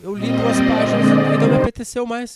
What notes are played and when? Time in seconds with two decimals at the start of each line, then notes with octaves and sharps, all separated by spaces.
0.14 A#2 G3 C4 D#5
0.43 D5
0.72 D3 G#3 C4 D#5
0.99 D5
1.29 C3 D#3 G3 C5